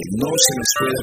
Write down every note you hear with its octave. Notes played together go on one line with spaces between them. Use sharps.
D4 A4 B4
B4 C5
G5
G#6
D5 D6 E6 F#6 A#6 F7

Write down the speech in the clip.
no se nos pueda